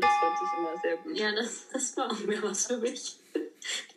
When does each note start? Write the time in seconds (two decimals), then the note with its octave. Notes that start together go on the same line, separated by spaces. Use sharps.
0.02 G#5 D6 A6 C7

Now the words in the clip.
Das fand ich immer sehr gut. Ja, das, das war auch mehr was für mich.